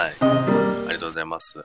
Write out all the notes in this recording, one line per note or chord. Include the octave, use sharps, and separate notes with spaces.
C3 D#5
G3 A#3